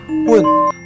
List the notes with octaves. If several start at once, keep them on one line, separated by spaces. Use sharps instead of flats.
D#4
D5
D5 C6